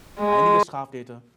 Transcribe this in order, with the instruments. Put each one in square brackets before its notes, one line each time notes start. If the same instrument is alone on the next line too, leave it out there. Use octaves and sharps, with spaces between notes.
[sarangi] G#3